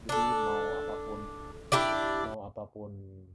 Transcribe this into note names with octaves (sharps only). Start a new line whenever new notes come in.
D4 A4
D4 E4 G4 D5